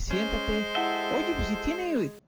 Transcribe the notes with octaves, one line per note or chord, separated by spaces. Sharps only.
G#3 C#4 C5
E4 G4 A4 E5 F#5 G7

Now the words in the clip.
siéntate. Oye, pues si tiene